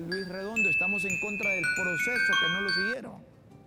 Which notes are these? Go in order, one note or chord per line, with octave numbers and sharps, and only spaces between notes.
G#6
E7
D#7
D7
F#6
D#7
C#7
G6
C#6
G6